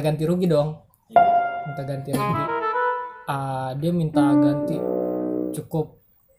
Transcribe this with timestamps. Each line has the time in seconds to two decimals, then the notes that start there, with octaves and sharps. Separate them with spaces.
1.16 F5
2.17 G#3
2.34 E4
2.48 A#4
2.61 A4
2.74 B4
4.14 D4
4.62 B1